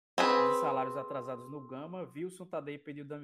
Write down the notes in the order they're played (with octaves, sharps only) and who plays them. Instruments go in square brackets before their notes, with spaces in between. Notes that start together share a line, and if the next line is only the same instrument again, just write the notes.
[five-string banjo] C4 G#4 B4